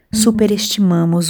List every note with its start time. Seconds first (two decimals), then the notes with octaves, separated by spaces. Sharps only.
0.13 A3
0.34 G#3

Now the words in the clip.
superestimamos